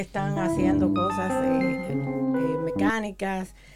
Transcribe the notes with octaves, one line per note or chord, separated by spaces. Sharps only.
D3
E4
G2
D#6
A5
C4
C7
C#3
C4
B4
G2